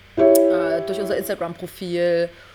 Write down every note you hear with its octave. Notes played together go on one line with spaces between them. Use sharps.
E4 G4 C#5 E5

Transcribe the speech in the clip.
äh, durch unser Instagram-Profil